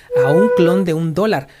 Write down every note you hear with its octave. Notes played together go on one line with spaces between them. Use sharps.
B4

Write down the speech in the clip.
a un clon de un dólar.